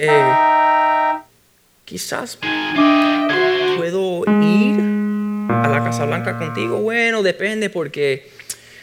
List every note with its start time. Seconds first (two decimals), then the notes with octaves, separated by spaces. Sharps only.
0.08 D#4 E5 G5 A#5
2.43 D#3 G#3 D#4 G#5
2.76 D4 F4 G#4 D#5 E5 G5 D6 D#6
3.29 D3 F#4 C5 C6 G#6
4.27 G#3
5.49 A#2